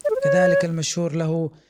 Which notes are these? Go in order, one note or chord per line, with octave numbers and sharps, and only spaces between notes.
D5
A4
C5
C#5